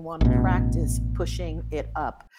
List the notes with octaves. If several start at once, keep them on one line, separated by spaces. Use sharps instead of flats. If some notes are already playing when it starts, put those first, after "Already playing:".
A1 B2